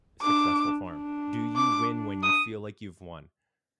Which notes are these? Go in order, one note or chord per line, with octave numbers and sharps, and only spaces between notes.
D4 D6
D4
D6
D#6